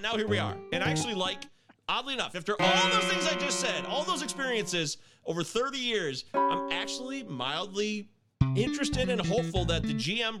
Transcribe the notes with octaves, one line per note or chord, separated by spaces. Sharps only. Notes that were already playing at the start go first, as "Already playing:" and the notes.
A4
G#2
G4
C4
D#3
G#5
C#4
F3 F#3
C#4 G4 B5
C3
D4
F#1
F#3
E3
E3
A#1
A3